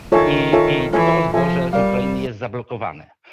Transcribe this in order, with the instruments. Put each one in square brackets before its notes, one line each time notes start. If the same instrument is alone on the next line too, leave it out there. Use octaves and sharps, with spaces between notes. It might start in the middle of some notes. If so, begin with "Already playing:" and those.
[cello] D#3 [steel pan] F4 A4 C#5 E5 G#5
[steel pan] F4 A4 C#5 E5 G#5
[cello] E3 [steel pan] F4 A4 C#5 E5 G#5
[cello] F3 [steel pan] F4 A4 C#5 E5 G#5
[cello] G3 [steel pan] A#4 D5 F5